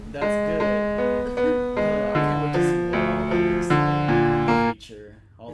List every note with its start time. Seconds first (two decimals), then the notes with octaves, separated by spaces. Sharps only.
0.21 G#3
0.60 G#3
0.98 B3
1.37 B3
1.77 G#3
2.15 D3
2.54 F3
2.93 D2
3.31 F3
3.70 D3
4.08 A#2
4.48 A#3